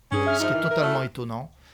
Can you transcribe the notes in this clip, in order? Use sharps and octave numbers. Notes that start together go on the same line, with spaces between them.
G2 C#4 G#4
E5 F6
G#2 F3 D#4
D#3 E3
A#4
A3 E4 F#4